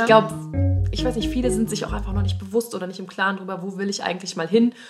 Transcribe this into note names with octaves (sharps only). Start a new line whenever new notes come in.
D#3
D#3
F#2 C#4
G#1
D#3 D#4
G#1 D#4
D#3 F#4
D#3
G#1
F#2